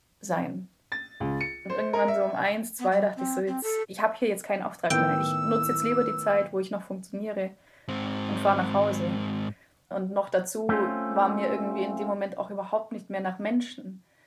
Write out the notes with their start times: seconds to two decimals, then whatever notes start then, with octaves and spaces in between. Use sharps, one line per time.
0.92 A6
1.20 C#2
1.41 C#7
1.70 C5
1.93 A#4
2.08 E5
2.79 B3
2.92 G3
3.16 C4
3.47 C4
3.63 A4
4.90 A2 D#3 B3 G5 E6
7.88 G#2 C4
10.69 A3 C4 C#4 F4 C5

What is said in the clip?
sein. Und irgendwann so um eins, zwei dachte ich so, jetzt, ich habe hier jetzt keinen Auftrag mehr. Ich nutze jetzt lieber die Zeit, wo ich noch funktioniere und fahre nach Hause. Und noch dazu war mir irgendwie in dem Moment auch überhaupt nicht mehr nach Menschen,